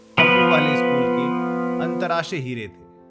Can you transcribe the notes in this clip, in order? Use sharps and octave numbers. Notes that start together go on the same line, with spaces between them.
F3 B3 B4